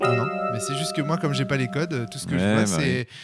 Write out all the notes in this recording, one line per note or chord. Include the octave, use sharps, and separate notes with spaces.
F#3 G3 D#5 F5 E6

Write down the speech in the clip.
Non, non. Mais c'est juste que moi, comme j'ai pas les codes, euh, tout ce que je vois, bah c'est